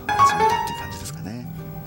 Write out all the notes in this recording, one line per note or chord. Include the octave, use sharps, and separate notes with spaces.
G#5
C#6
G#5
A4
A#5